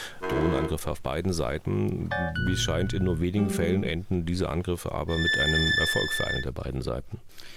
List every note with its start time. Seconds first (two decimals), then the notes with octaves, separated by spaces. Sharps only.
0.22 F#2 E4
2.11 C#5 D5 F#5 G#5 G6 A6
2.36 G1 A#2 F#6
3.37 F#3 G#3 G4
5.13 A6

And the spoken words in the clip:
Drohnenangriffe auf beiden Seiten. Wie es scheint, in nur wenigen Fällen enden diese Angriffe aber mit einem Erfolg für eine der beiden Seiten.